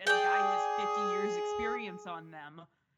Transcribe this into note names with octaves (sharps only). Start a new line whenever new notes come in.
G#4 D5 G5